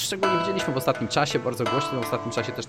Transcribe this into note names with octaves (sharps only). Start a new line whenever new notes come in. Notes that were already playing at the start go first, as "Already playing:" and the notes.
B2 E4
B2
B2
A3
D3 E4
D3
B2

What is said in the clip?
szczególnie widzieliśmy w ostatnim czasie, bardzo głośno w ostatnim czasie też